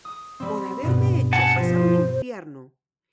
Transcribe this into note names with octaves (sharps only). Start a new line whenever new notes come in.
D#6
G3 C4
G2 B2 B3
F#5 G#5 A5
F3 C5